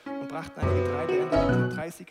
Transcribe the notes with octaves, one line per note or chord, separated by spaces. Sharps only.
C#4
F#2 C3 F#3 B3
F#4
G1 B3 C#4 D#4 E5
B2 F#3 F#6